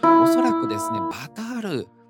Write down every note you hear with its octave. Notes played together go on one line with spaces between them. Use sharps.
E4